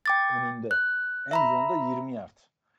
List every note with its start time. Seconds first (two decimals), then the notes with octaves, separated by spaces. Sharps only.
0.06 G5 D6 A6
0.71 F#6
1.31 E5 A#5 B5